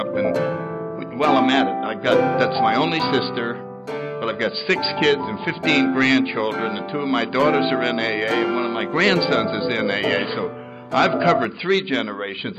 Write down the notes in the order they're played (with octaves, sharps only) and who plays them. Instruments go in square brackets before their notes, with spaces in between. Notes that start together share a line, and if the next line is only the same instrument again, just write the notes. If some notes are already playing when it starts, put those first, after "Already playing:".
Already playing: [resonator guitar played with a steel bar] F3 A3 D4 [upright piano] C5 D5
[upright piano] C5
D5
[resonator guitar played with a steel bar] E3 A3 E4 A4 [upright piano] C5
[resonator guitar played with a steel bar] G3 C4 E4 G4
[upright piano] C5
[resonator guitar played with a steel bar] D3 F3 A3 C4 G4 [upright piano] B4
[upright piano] C5
G5
[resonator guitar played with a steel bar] C3 G3 B3 [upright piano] B5
[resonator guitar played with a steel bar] D3 A3 D4 F4 A4
[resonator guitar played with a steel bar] D3 G3 D4 [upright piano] A5
[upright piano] A5
B5
A5
[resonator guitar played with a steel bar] D3 A3 C4 F4 A4 [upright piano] D5
[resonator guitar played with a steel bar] G3 D4 F4 A4
[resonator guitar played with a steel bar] E3 A3 C4 E4 G4 [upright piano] C5
[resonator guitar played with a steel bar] G3 B3 D4 F4
[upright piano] B4
[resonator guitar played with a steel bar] E3 G3 D4 A4 [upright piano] C5
[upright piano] E5
D5
B4
C5
B4
[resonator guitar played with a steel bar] B2 B3 D4 A4 [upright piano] D5
[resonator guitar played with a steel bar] B2 B3 F4 [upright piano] E5
[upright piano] D5
F5
E5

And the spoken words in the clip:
Up in, well, I'm at it. I've got, that's my only sister, but I've got six kids and 15 grandchildren, and two of my daughters are in AA, and one of my grandsons is in AA, so I've covered three generations.